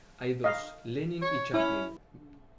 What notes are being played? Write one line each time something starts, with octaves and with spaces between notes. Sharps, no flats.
D#5 F5
C#5
C#4 E4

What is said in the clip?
Hay dos, Lenin y Chaplin.